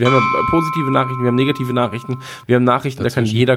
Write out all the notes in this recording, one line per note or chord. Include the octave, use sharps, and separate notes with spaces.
C6 D6 E6 C#7 D7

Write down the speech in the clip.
Wir haben ja positive Nachrichten, wir haben negative Nachrichten, wir haben Nachrichten, da kann jeder